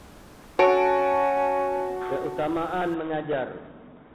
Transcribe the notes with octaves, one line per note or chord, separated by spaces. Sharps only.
D3 C#4 F#4 C#5 A5 D7